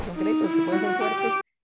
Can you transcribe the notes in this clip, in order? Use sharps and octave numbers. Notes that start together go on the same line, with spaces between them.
D#4
E4
F#4
G4